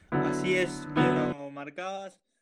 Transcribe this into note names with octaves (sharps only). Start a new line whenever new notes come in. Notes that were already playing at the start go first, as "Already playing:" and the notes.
D3 F#3 B3 E4
D3 F#3 B3 E4